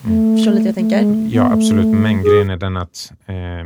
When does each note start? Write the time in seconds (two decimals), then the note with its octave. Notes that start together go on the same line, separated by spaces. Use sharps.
0.05 A3
0.78 A3
0.96 G#3
1.14 A3
1.32 B3
1.51 A3
2.23 G#4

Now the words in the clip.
Mm. Förstår ni lite vad jag tänker? Ja, absolut. Men grejen är den att eh,